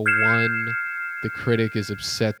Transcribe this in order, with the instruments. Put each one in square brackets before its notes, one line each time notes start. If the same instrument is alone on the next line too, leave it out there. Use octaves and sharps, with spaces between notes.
[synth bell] F6 G6 G#6 C7 C#7 E7